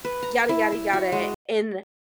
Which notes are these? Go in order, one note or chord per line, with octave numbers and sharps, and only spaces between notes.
B4
A#5
E4
E4
F#4
G#3